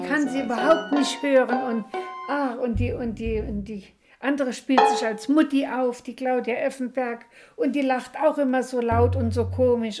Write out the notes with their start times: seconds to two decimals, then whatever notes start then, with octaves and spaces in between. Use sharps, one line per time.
0.25 F#5
0.58 F#3 G#3 F#6
0.92 B3 F4 A#5
1.49 C4 C5 G5
1.94 F#4 C6
2.75 G2
2.91 D3
3.06 E1
3.25 B1 E2
4.78 A4 G#5
8.91 F#2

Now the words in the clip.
kann sie sowas, überhaupt nicht hören und Ah, und die, und die, und die andere spielt sich als Mutti auf, die Claudia Effenberg, und die lacht auch immer so laut und so komisch.